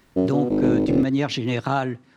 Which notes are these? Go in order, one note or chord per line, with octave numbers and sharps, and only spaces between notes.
F#2
B2
G#1
G#1
E1